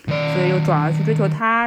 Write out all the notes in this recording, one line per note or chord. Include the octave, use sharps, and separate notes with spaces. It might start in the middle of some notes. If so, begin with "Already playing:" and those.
D#3 D5